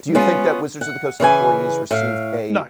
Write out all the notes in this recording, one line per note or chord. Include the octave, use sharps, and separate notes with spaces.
B3 C#4 F4
F#5
C#3 E3 B4 G#5
A2 F5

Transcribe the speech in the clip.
Do you the- think that Wizards of the Coast employees received a No.